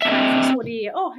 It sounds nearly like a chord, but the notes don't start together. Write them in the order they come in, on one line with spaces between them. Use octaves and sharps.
E5 D4 D#5 C4